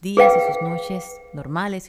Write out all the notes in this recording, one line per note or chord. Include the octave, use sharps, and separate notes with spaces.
G#4 B4 F5 G5